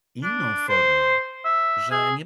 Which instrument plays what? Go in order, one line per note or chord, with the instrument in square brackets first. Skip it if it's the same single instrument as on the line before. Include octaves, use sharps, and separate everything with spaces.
[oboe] D4
C5
E5
G#4